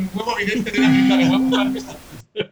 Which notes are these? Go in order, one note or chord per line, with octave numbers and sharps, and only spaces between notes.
C4 D7